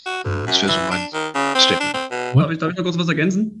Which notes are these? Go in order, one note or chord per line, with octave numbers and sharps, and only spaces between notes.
F#4
D2
F#2
E3
D4
D#3
C#3
C4
D4
C4
B2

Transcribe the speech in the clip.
Mhm. Das wäre so mein Statement. Darf ich, darf ich noch kurz was ergänzen?